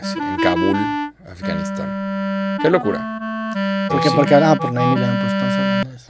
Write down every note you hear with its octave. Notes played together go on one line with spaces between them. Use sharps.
G3
E4
D4
E4
E4
D4
G3
D4
B3
A3
A3
G3
E3
G3
E3
E3
G3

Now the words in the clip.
Sí, en Kabul, Afganistán. Qué locura. Pero ¿Por qué? sí. Porque ah, por 9-11, pues estamos hablando de eso.